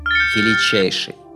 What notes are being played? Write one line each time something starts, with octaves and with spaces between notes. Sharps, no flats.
F6 G6 A6 C#7